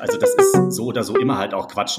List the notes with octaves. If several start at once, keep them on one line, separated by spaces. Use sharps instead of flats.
A#4
B4
G4
C#3 F#3 B3 F#4
G4